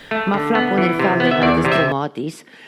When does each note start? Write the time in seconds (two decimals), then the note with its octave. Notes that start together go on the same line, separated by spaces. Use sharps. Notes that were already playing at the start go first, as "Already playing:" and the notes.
0.11 A3
0.34 D3
0.55 B3
0.78 E3
0.99 C3
1.20 B3
1.31 E5
1.42 E2 D5
1.65 C3
1.72 E5